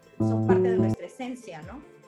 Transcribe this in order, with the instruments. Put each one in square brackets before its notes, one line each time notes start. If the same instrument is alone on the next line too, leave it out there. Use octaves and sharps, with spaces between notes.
[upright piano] A2
F#3
A2